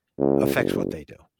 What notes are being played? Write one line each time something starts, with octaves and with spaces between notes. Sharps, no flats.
C#2
F#1